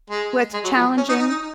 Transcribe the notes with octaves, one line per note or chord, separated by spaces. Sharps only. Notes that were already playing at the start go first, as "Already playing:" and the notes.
G#3
G#3
F#3
F3
C#4
D#4
D#4
D#4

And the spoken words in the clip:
with challenging